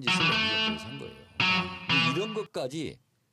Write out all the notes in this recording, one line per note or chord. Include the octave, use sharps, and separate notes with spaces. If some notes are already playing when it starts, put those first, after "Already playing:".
F#3
E3
A3
F#3
E3